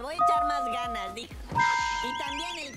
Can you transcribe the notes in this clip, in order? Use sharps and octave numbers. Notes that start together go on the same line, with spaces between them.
F5 D#6
A#5 B5 G6 C7